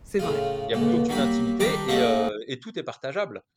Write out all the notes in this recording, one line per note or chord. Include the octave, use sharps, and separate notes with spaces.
A2 C#3 F4
C#2 A#2 D3
F#3 G3 A#3 B5
D#3 G3 D4 B4 A#5 D6
A3 A#3 C#4 D#4 F#4 G#4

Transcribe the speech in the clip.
c'est vrai. Il y a plus aucune Mmh. intimité et heu et tout est partageable.